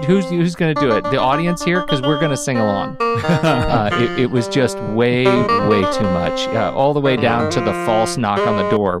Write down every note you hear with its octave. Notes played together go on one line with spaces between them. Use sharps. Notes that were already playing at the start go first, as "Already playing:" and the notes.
Already playing: C4
D4
D4
D4
D4
D4
D4
D4
D4
D4
D4
C4
A#3
D#3
D#3
F3
G3
G3
G#3
A#3
C4
A#3
D4
C4
C4
D#3
D3
D3
D#3
F3
G3
G#3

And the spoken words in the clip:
Who's who's going to do it? The audience here? Because we're going to sing along. Uh, it, it was just way way too much. Uh, all the way down Yeah. to the false knock on the door.